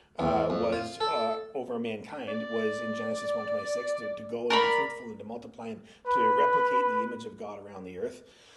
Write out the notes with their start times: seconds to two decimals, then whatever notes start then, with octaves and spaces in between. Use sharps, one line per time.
0.19 E2
0.50 F2
0.72 F4
1.01 A4
2.28 D5
4.50 A#4 D5 B5
6.06 B4 B5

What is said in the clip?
uh, was uh, over mankind was in Genesis 1:26 to, to go and be fruitful and to multiply and to replicate the image of God around the earth.